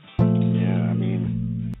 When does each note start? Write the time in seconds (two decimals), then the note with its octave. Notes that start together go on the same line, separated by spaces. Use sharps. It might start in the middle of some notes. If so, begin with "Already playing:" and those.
0.19 A#2 F3 A3